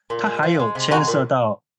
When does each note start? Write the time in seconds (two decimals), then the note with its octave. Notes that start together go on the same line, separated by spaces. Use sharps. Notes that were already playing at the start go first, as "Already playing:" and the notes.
0.10 A#2
0.26 G#3
0.43 F3
0.59 G#3
0.75 C3
0.91 G#3 D#4 F#4
1.08 A#2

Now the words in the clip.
它还有牵涉到